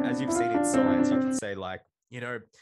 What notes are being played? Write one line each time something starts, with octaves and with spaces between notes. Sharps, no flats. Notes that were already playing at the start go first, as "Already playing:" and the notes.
Already playing: B3 C4 D4
E4
F4
D4
C4
D4
D4
C4